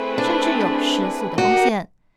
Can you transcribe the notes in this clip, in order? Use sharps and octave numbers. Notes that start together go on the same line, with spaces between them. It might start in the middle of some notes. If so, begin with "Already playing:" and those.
Already playing: A3 C4 E4 G#4 B4
D4
F#4 G4 A#4 D#5